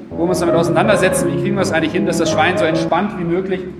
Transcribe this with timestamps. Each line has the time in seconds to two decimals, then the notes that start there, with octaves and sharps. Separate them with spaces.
0.11 E2
0.29 D#5
0.48 C#3 D#5
0.51 F3
0.65 D5
0.84 E2 C#5
0.93 C5
1.00 C#5
1.21 C#3 F3
1.58 G#2
1.94 E3
2.26 D#5
2.31 G#2 D5
2.55 D#5
2.68 E3 C#5